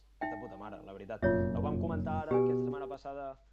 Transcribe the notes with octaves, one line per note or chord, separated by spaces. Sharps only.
D#4 E5 G5
F1 F#2 A#2 F4 C#5 E5
B2 G4 B4 G#5